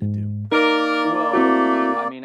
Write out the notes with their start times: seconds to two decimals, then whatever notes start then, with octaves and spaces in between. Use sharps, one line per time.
0.02 G#2
0.52 A#3 D#4 A#4 D5
1.33 A3 C4 E4 F#4